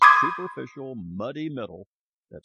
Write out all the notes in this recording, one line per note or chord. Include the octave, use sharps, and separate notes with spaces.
B5 C6 D6 D#6 G6 G#6